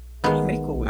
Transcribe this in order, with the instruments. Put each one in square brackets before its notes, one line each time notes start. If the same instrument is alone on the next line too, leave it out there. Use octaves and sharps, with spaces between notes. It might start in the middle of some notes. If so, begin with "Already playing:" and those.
[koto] D#3 G#3 B3